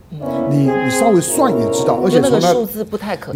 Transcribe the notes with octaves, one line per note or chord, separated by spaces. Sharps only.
A#3 B3 C#4 D4 E4
C4 G#4 C5
D2 G#2 B2 C#4 E4 A#4
B3 F#4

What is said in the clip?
嗯，你你稍微算也知道，而且从他数字不太可信。